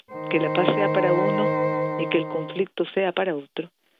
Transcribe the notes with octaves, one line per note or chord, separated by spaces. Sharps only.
D#3 C5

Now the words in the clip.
que la paz sea para uno y que el conflicto sea para otro,